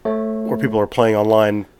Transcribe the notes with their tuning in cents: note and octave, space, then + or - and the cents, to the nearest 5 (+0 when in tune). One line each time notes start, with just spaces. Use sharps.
A3 +0 C#5 -30